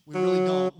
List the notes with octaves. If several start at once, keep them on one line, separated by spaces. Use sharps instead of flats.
F#3